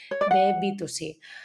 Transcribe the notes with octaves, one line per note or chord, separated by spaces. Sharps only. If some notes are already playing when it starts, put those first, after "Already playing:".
C#5
D5
F#5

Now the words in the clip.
de B2C.